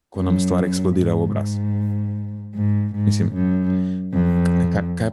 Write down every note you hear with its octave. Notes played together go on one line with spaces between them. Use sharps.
F#2
G#2
G#2
G#2
F#2
F2